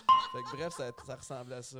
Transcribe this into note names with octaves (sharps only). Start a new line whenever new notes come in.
C6